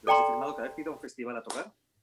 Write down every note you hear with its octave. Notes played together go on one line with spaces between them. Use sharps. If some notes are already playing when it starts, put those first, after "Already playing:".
A4 D5 G5 A#5 C6